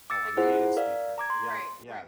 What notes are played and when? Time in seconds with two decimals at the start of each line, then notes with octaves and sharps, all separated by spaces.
0.10 D6 E6 A6 C#7
0.37 E4 F4 G#4 C5 F#5
0.77 A#4 D5 F5
1.18 A#5 D6 G#6
1.30 C6